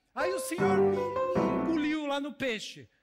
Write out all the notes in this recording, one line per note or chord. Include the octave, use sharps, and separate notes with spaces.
C5
G2 D3 G3 A#3 F#4
G4
B4
C5
C2 B2 F#3 A3 C4 B4